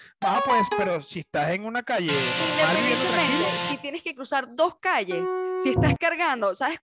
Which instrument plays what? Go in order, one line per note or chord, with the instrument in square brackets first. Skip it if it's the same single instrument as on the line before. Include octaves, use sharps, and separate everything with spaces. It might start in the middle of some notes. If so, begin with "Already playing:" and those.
[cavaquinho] G5
C#5
B5
G#4
[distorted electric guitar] F3 D4
[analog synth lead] F#4
[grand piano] E2 A#2 C#3